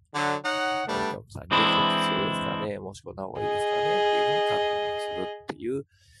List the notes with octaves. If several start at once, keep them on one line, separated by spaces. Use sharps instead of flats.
D3 F#3
D#4 C#5 F#5
G3 A3 B3 D4
E3 G#3 C4 D4 E4
G#4 D#5